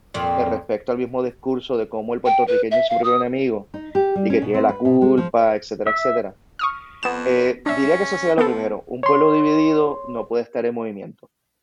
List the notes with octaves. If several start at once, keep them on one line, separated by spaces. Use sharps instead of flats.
F2 A#2
G5
B4
E5
F5
D#6
D#4
G4
G3
C#4
B2
C4
B4
B2
G#3
F3
E5
C#6 D#6 F6
F2 B3 E7
C#4 D4 E5
F3 B3 A4
C#5 C6